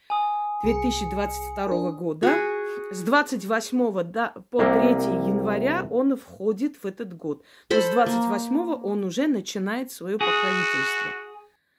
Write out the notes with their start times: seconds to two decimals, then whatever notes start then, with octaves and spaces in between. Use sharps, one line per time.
0.10 G#5 D#6
0.64 C2 G#4 C#7
1.67 D4 A#4
2.23 F#4 G#4
4.59 C2 C3 A#3
7.70 A4 C5 B5
8.06 A#3
10.21 F#4 G#4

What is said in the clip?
2022 года. С 28 до, по 3 января он входит в этот год. Но с 28 он уже начинает свое покровительство.